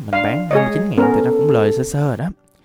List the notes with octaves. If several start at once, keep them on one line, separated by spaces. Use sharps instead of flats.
D4 F5
G#3 G#4 C#5 D#5
B3 C#4 A4 A#4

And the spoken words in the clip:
mình bán 29 ngàn thì ra cũng lời sơ sơ rồi đó.